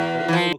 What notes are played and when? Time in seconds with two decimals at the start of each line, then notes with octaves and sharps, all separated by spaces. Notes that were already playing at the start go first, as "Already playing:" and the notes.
Already playing: E2
0.28 E3
0.33 F3